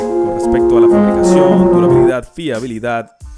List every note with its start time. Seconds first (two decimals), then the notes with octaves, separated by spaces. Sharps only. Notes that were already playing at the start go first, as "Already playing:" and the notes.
Already playing: A#3 G#4 C5
0.09 F4
0.27 C5
0.43 A#3
0.58 G#4
0.75 F4
0.91 G#3 C4
1.07 C4
1.23 F#3 A#4
1.39 F4
1.51 G#3
1.55 F#3 C4
1.71 F3 C4
1.87 C3 A#4